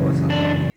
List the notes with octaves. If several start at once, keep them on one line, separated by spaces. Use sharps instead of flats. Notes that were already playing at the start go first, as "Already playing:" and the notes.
Already playing: F#2 C#3 E3
D4